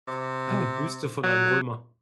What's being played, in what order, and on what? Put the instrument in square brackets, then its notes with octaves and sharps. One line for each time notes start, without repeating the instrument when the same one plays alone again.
[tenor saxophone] C3
[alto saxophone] F#3